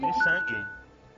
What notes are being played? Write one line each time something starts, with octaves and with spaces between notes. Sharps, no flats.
A5
F#6